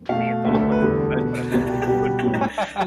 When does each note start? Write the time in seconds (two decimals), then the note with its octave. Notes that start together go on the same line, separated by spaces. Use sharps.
0.09 B2 A3 F5
0.44 D2 D3 A3 E5
0.72 B4
0.80 E2 D3 G3 A4
1.16 B2 B3
1.52 C2 B2 G3 B3 B4
1.69 G4
1.87 B2 G3 B3 G4
2.23 A2 G3 B3